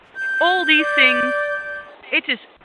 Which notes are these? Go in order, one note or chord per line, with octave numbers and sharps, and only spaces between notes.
G6
D5